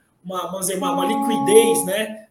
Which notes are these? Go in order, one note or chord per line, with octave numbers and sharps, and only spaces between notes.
C#4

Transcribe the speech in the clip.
uma, uma, uma liquidez, né?